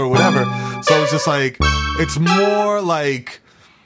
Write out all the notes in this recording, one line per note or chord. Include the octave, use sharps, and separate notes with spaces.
B2 G3 G#5 D6
B4 C#5 D5
D2 C#6 E6 G6
G4 G#5 E6